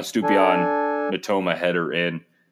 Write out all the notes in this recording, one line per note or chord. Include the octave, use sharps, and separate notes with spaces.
D4 A4 G#5